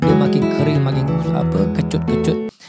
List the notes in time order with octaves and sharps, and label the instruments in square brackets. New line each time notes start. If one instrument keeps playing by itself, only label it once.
[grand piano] E3
[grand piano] F#3 [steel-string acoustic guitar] G#3
[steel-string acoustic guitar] G#3
E4
A2
C#3
D2
E3
E3
E2
G#3
E2
E2
[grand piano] A3 [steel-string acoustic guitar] F#4
[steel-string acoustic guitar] F#4